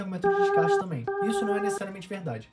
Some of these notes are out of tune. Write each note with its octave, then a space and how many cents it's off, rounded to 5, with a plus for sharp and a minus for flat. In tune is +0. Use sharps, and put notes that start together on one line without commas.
G4 +30
G4 +25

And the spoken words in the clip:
argumento de Descartes também. Isso não é necessariamente verdade.